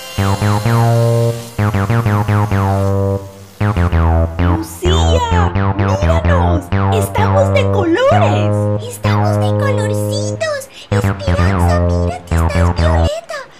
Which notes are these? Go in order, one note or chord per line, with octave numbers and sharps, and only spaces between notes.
G2
G#2
A#2
G#2
G2
A#2
G#2
G#2
G2
G#2
F2
E2
F2
E2
F2
G2
G2
E2
F2
G2
G2
G#2
G#2
G#2
G2
F2
F2
G2
F2
E2
F2
E2